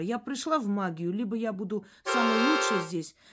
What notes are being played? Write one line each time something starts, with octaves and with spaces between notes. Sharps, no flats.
F4 G4 A4 A#4 C5 C#5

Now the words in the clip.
Я пришла в магию, либо я буду самой лучшей здесь,